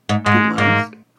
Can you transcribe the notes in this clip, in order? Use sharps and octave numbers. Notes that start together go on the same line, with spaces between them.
G#2
G#2 G#3
G#2 A#3